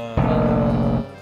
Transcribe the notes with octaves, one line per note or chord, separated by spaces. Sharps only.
F1 A#1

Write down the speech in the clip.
呃，